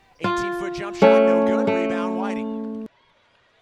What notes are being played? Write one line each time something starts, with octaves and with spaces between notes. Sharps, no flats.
F4
A3 C#4
A3